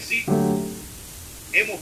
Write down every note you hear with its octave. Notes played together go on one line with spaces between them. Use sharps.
D3 F#3 A3 G4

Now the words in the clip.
sí hemos